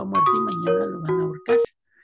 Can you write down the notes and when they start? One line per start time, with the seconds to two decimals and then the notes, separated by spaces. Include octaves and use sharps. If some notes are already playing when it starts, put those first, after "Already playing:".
0.15 C#6
0.26 F#4 D#6
0.67 A#4 C#5
1.09 F#4
1.49 A#4